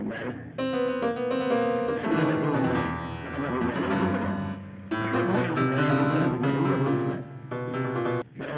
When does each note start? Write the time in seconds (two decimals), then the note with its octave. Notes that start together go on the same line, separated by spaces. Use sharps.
0.58 C4
0.73 B3
0.88 B3
1.02 A#3
1.16 B3
1.31 C4
1.40 B3
1.50 A#3
1.61 B3
1.88 A#3
2.03 A3
2.11 E3
2.17 D#3
2.54 B2
2.64 F2
2.74 E2
3.61 F2
3.75 F#2
3.90 G2
3.98 F#2
4.05 G2
4.91 A2
5.13 A#2
5.34 B2
5.57 C3
5.78 D3
5.89 C#3
6.00 D3
6.10 D#3
6.21 F3
6.43 C#3
6.65 C3
6.86 A#2
7.51 B2
7.74 C3
7.84 B2
7.95 A#2
8.05 B2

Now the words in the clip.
المعرفة لأنه يكون الناس استقر في جاهلية في الكتاب كما أن الطواف في الجاهلية في الإسلام شرع